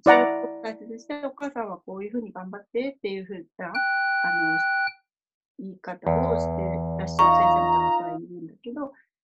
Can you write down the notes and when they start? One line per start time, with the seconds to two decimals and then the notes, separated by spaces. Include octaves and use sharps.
0.06 E4 D5 F#5 A#5
3.75 G5 F#6
6.07 E2
7.19 D#4 F4 F5 A#5 C#6